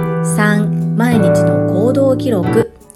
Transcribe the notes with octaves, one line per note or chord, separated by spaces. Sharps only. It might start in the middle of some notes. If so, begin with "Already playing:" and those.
Already playing: E3 B3 E4 G4
A2 G3 D4 F#4
B2 F#3 A3 E4 G4